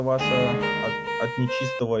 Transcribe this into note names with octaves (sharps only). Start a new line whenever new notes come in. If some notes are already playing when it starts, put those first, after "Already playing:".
D#2 D3 G#3 G#4
A#4
A#4
C5